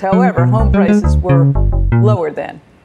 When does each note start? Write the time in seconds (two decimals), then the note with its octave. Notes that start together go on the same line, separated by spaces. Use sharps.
0.12 F#3
0.38 B2
0.60 C2
0.74 G3
0.88 G#3
1.04 D2
1.29 C#3
1.55 G1
1.72 F#1
1.92 A#2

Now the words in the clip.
However, home prices were lower then